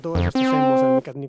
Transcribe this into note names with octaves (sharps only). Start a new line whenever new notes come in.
F2
C4